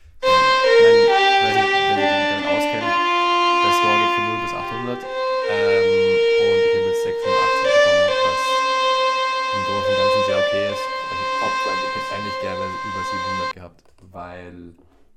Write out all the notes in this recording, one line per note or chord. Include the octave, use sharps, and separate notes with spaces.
C5
A#4
G4
G4
D4
D4
F4
G4
C5
A#4
C5
D5
C5
C5
D5
C5
C5